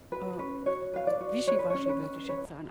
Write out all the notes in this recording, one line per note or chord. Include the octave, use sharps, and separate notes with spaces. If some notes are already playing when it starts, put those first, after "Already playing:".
F#4 B4
C#4 B4
F#4 C#5
B4 F5
D5
F#4
B4 C#5
B4
C#4 C#5
B4
C#4
B4 C#5